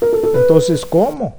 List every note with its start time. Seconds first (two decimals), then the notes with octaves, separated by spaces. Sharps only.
0.02 A#4
0.13 A4
0.23 A4
0.34 B4